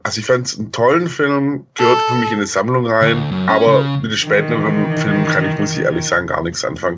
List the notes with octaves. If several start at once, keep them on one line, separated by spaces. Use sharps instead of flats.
A4
D2
F#2
C#4
C#3
D#3 E3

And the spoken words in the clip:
Also ich fand es einen tollen Film, gehört für mich in eine Sammlung rein. Aber mit den späteren Filmen kann ich, muss ich ehrlich sagen, gar nichts anfangen.